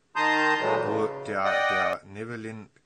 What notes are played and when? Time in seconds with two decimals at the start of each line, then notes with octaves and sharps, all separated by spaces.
0.16 D#3 A5 A#5 C6 D#6 G6
0.60 A#2 E3 F#3 G#3 A3 B3
0.83 C#3
1.45 D5 D#5 F#5 G5 D#6